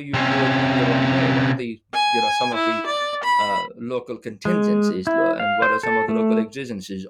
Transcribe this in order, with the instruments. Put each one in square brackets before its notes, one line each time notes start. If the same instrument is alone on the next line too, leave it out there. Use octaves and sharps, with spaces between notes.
[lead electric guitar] C3 C#4
[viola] G#5
E4
D5
B5
[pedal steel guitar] G#3
E4
F5
C5
A4
A3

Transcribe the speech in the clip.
you do it in your own way, what are the you know some of the uh, local contingencies and what are some of the local exigencies